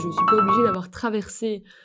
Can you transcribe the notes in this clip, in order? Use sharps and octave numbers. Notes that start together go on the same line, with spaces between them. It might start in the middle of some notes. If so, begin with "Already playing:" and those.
Already playing: G#1 G#2 C#6
C#6
E6
E6
C#6